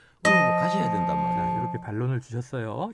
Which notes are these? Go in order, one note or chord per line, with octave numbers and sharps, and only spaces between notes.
F3 D#5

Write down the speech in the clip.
의혹을 가져야 된단 말이에요. 자, 이렇게 반론을 주셨어요.